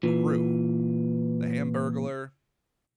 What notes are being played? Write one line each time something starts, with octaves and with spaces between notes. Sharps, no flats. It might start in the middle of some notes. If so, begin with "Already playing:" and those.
A#2 E3